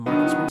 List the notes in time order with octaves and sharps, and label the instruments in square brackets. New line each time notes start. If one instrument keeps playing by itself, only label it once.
[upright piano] D#3 F#3 B3 D#4 [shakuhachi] D4
[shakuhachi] E4